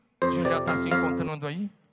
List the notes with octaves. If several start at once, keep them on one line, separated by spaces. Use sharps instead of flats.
F2 C5
C3 D5
F2 F5
F2 F5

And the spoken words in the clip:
Já está se encontrando aí?